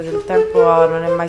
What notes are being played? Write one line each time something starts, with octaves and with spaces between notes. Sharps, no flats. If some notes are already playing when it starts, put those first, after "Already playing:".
G#4
A4
A#4
B4
C5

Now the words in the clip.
del tempo non è mai